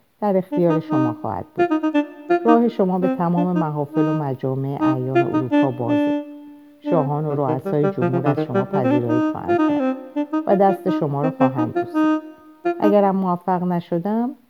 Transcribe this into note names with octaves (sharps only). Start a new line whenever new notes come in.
D4
D#4
D#4
F4
D#4
D#4
D4
F4
D#4
C4
D4
D#4
D#4
D#4
F4
D#4
D4
D4
D4
C4
D3
D#3
G3
G3
F3
F3
D3
D#3
G3
G3
C4
D4
D#4
F4
D#4
D4
C4
D4
D#4
F4
F4
D#4
C4
C4
D#4
F4
D#4
F4
D#4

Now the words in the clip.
در اختیار شما خواهد بود. راه شما به تمام محافل و مجامع اعیان اروپا بازه. شاهان و رؤسای جمهور از شما پذیرایی خواهند کرد و دست شما را خواهند بوسید. اگرم موفق نشدم